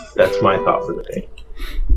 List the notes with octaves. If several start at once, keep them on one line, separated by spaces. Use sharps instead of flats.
G3 G4 B4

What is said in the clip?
that's my thought for the day.